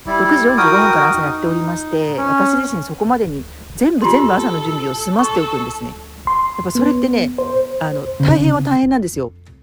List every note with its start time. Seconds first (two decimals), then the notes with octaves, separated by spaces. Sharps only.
0.07 G3 E4
0.57 F#4 A#4 G5 D#6
1.14 D#4
2.18 C#4
4.02 F4 G4 A4 C6
5.19 A4 C#6
6.27 C6
6.75 B3
7.38 C5
8.20 C#3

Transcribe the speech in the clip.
6時45分から朝やっておりまして私自身そこまでに全部全部朝の準備を済ませておくんですね。やっぱそれってねあの大変は大変なんですよ。